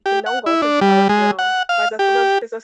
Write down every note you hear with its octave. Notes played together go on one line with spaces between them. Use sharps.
G4
F#5
E4
D4
G3
G#3
F#5
F5
G4